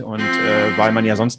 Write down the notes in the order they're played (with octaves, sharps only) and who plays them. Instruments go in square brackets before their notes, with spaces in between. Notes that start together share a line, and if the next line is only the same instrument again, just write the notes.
[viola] F3 C4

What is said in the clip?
und äh, weil man ja sonst